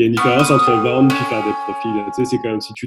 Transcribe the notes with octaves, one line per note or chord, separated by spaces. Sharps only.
B3 F#5 C#6 F6
D#6
A4 G5
C#4